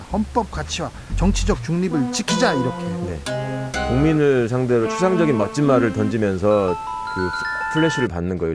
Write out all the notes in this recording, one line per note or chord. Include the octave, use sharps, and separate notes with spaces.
C#2 B2
D#2
F1 C3
F1 E2
A#1
B3
F3 B4
C3 G#3
C2 G#3 C4 F#5
A3
A3
C4
E6
A5
B5
F6
F#6
F6
A6
A5
F#7
A6